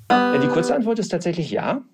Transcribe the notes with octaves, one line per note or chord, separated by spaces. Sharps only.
G3 B3